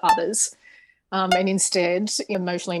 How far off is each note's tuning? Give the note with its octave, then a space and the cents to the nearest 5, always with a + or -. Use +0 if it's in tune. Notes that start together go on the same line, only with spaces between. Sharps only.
A5 +5
F5 +40